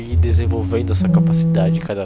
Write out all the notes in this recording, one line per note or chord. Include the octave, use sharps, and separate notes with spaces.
E2
E2
F#2
F#3
E3